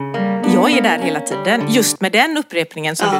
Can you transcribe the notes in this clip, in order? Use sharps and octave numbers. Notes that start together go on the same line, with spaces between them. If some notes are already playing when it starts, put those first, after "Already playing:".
Already playing: C#3
G3 A#3
B3 D4
A#3
C#4
G3
D3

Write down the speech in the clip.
jag är där hela tiden, just med den upprepningen som ja.